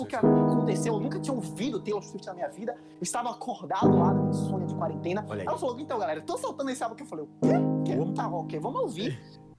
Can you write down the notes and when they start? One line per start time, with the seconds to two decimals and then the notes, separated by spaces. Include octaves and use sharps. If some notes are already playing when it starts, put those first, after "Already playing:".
0.23 D#3 G#3 B3 E4
3.82 G#2 D#3 G3 B3 D#4
7.42 D#3 G#3 C4